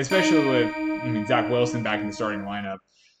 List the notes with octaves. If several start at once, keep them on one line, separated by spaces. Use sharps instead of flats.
D#4 D7